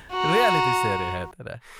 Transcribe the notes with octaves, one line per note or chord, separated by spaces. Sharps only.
F#4 A#5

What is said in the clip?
Reality-serie heter det.